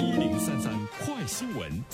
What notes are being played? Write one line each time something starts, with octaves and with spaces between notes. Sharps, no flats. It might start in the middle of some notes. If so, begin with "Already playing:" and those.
Already playing: A2 F3 A#3
D#4